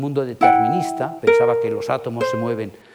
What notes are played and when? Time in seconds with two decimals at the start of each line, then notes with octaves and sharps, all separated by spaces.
0.41 E4 F#5 G5
1.27 A#4
2.21 C5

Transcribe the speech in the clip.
mundo determinista, pensaba que los átomos se mueven